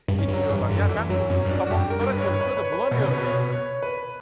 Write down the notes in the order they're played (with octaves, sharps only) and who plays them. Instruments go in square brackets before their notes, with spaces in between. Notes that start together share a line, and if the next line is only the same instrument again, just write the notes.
[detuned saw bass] G2
[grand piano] C#4
[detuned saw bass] G2
[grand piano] F#3
[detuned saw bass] G2 [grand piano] E3
[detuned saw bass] G2 [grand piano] D3
[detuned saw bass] F#2
[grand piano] E3
[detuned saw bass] F#2 [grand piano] F#3
[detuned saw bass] F#2 [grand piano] C#4
[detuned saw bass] G2
[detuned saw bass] F#2 [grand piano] D4
[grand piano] F#4
[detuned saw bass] F#2 [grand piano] G4
[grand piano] A#4
[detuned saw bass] G2
[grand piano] B4
C#5
B4
C#5
B4
C#5
B4
C#5
B4
C#5
B4
[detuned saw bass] B2 [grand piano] C#5
[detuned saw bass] C#3 [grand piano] B4
[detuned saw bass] B2 [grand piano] C#5
[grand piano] B4
C#5
B4
C#5
B4